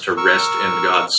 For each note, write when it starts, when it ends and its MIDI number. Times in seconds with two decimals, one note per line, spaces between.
0.17 1.05 70
0.17 1.05 85
0.17 1.05 88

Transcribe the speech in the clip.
to rest in God's